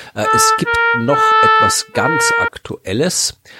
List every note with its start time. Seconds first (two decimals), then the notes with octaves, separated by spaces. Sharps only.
0.24 A4
0.67 A#4
1.10 A4
1.96 A#4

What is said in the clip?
Äh, Es gibt noch etwas ganz Aktuelles.